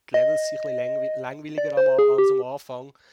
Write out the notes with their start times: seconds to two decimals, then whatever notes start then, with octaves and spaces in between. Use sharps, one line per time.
0.14 D#5
1.58 D5
1.77 C5
1.99 G#4
2.18 G4